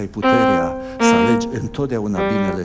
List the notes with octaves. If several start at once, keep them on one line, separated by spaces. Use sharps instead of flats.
C4
A#3
G3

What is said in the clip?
ai puterea să alegi întotdeauna binele